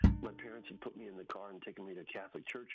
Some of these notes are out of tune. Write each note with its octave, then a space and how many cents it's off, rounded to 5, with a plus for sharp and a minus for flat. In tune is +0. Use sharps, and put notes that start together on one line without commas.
D4 +35